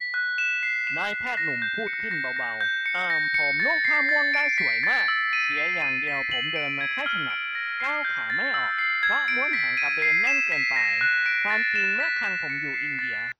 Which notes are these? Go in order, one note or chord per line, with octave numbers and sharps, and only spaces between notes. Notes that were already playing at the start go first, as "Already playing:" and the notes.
Already playing: B6
F#6
E7
C7
E7
B6
A#6
G6
C#7
A#6
A#6
G6
C#7
A#6
C#7
A6
C7
A6
D7
B6
A6
E6
D#7
C7
D#7
B6
F#7
D7
G#6
F6
D7
A#6
C7
G6
A6
E6
C7
G#6
D7
B6
D#7
C7
E7
B6
A#6
F#6
D7
A6
E7
B6
E7
C#7
C7
A6